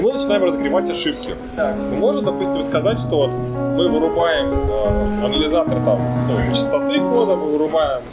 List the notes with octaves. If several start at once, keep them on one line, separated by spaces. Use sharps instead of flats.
C#4
A#3
C#4
G#3
F4
B4
B3
B4
B3
G#3
C#4
G#3
G#4
C#3
C#4
A#3
B2
B2
B2
F#4
B2
C#4
C#4
A#3
G#4
B4
C#4
G#4
G#4
G#3
G#3
G#4
D#4
D#4
B2
A#3
B2
B2
A#3
C#4
C#4
C#4
F#3
G#4
G#4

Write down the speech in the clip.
мы начинаем разгребать ошибки. Мы можем, допустим, сказать, что вот мы вырубаем э, анализатор там, ну, частоты кода, мы вырубаем